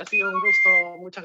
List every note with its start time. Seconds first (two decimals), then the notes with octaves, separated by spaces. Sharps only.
0.13 D#7
0.23 F6
0.34 C#6
0.45 C7